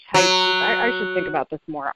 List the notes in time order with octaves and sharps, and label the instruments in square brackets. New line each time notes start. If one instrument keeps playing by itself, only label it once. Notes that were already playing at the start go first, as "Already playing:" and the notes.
[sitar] F#3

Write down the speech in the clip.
types. I, I should think about this more.